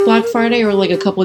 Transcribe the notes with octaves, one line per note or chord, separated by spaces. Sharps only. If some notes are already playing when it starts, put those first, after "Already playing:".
Already playing: G4
A#4
G#4
G#4
G4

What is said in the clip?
Black Friday or like a couple